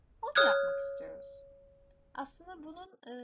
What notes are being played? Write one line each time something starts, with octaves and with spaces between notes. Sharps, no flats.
C#5 D#6 F6 F#6 G#6